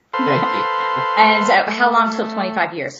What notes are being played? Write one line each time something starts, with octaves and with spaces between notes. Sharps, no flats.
A4 B4 C5 F5 C6
A3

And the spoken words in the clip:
Thank you. and uh, how long till 25 years?